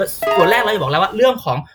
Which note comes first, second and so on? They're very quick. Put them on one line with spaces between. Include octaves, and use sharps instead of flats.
E5 G#4 A#5 F5 C#5